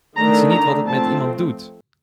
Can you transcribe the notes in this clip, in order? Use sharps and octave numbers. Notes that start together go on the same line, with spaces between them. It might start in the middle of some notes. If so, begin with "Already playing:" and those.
D#3 A3 D4 A#5
A#5
F3 A3 C4 A5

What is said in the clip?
ik zie niet wat het met iemand doet.